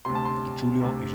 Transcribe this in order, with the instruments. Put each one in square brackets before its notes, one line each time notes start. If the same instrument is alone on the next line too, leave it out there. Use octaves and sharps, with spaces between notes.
[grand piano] D2 C3 C6
A5
C6
D2 C3